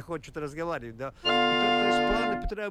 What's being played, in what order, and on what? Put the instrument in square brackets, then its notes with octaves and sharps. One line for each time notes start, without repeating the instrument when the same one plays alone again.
[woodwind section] D3 B3 F4 [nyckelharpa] F5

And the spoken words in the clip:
хочет разговаривать, да. И то, то есть планы Петра